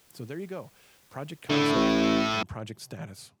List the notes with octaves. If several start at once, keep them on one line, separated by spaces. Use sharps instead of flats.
D3 A3 E4
A1